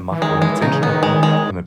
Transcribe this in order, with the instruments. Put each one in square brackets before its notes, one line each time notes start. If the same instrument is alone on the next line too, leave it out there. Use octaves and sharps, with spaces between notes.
[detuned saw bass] E3
[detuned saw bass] D#3 [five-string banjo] G#3
[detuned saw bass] E3 [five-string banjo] G#3
[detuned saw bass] C#3 [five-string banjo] D#4
[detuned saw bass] D#3 [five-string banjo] B3
[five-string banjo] G#3
G#3